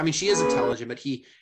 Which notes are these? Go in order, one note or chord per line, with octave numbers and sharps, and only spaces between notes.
A#3 C#4 G#4 B4